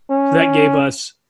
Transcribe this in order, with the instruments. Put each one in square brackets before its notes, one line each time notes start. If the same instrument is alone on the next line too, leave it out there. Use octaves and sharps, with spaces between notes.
[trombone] C#4